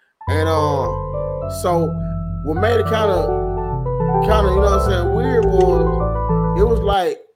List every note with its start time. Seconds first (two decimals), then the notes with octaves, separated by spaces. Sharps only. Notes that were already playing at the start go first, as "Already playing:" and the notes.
0.21 A5
0.27 F#2 B4 B5
0.42 C5 C6
0.56 D3 A4 A5
0.70 B4 B5
0.84 G1 C5 C6
1.13 G1 D5 D6
1.41 F#2 E5 E6
1.71 E3
1.99 G1
2.28 G1
2.56 F#2 F#5 F#6
2.65 D6
2.71 E5 E6
2.85 E3 D5 D6
2.99 A4 A5
3.14 G1 G5
3.28 F#4 F#5
3.42 G1
3.57 A4 A5
3.72 C3
3.85 B4 B5
4.00 E3 A4 A5
4.08 F#5
4.14 G4 G5
4.28 C2 B4 B5
4.43 C5 C6
4.57 C2 D5 D6
4.72 E5 E6
4.86 A2 F#5 F#6
5.05 G4 G5
5.14 E3
5.24 A4 A5
5.43 A1 G4 G5
5.57 F#4 F#5
5.72 A1 B4 B5
5.86 C5 C6
6.00 A2 D5 D6
6.15 B4 B5
6.29 E3 A4 A5
6.44 B4
6.58 B1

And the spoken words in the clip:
And um, so what made it kind of kind of, you know what I'm saying, weird was it was like